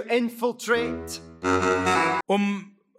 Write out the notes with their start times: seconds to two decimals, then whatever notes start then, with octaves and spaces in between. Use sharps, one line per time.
0.75 E2
1.44 F#2
1.61 F#2
1.86 F#3
1.96 E3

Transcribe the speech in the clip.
infiltrate, um,